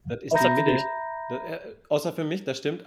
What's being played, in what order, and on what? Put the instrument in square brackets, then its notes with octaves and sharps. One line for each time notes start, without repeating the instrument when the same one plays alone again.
[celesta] E5 A#5 B5 G6 A#6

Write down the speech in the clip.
Das ist Außer die für dich. Das, äh, außer für mich, das stimmt.